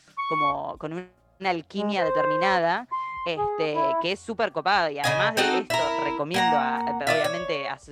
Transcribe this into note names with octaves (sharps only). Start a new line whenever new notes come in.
C#6
G#3
C5
C6
G#4
E4
C#3 D#5 G#5
C4 D#4 F#4 A4
E4 A#4
A#3 F#5 A#5
D4 F4 E5
C#5